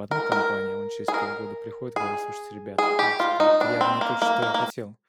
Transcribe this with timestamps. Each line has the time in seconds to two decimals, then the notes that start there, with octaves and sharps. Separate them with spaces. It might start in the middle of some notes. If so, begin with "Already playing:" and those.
0.11 A#4
0.32 A#4
1.08 G#4
1.14 A#4
1.96 G#4
2.78 G#4
2.99 G4
3.20 F4
3.40 D#4
3.61 D4
3.81 C4
4.01 A#3
4.22 A#3
4.42 A#3
4.54 A#3